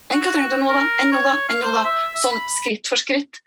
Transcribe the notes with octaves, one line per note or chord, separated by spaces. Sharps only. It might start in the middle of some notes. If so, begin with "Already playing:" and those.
F#4
A#4
C#5
F5
C5
E5
E5
B5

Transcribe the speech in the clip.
Enn hva trenger du nå, da? Enn nå, da? Enn nå, da? Sånn skritt for skritt.